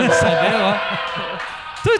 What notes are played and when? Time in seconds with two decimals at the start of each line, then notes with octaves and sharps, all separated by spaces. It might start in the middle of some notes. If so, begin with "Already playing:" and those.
0.07 B4 C5 E5 G6